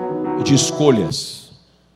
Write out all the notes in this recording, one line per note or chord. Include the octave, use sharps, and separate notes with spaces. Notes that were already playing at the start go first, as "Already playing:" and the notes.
Already playing: F#3 B3
D#3
F#3
E3
E4
E4
E4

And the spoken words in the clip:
de escolhas.